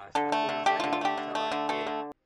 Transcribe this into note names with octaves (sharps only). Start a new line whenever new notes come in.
D3 A4
A3
D3
A3 G4
F4
D3
F4
A3 G4
D3
A3
D3
A3 A4
D3